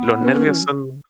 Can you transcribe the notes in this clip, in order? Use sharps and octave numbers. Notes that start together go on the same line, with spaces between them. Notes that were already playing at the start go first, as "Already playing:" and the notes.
Already playing: B3
C#4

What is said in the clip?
los nervios Mm. son